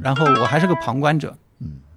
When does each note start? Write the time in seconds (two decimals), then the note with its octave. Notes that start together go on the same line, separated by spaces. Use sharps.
0.16 A#4
0.26 C4
0.35 C#5
0.45 E4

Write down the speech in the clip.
然后我还是个旁观者，嗯，